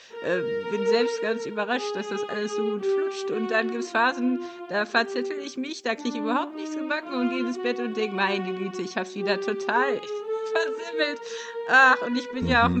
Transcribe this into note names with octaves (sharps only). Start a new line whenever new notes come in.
A#4
G#4
G4
F#4
F4
G4
D4
D#4
F4
F#4
G4
G#4
A4
A#4
A#4
B4
A#4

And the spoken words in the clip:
äh, bin selbst ganz überrascht, dass das alles so gut flutscht. Und dann gibt's Phasen, da verzettel ich mich, da kriege ich überhaupt nichts gebacken und gehe ins Bett und denke, meine Güte, ich habe wieder total versimmelt. Ach, und ich bin mhm. ja auch ein mhm.